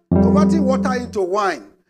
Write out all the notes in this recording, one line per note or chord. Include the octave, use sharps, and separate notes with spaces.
F2 G3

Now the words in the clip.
converting water into wine,